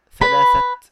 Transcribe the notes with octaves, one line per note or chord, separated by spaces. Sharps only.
B4 B5